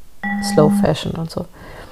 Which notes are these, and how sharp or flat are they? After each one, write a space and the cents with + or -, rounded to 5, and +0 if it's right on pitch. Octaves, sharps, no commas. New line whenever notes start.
G#3 -45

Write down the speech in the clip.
Slow Fashion und so.